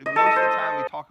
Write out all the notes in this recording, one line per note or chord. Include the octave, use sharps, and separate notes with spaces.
D#5
A4
D#5
C5